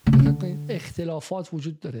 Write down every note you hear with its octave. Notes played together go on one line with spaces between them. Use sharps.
C#3
C3
C#4
D3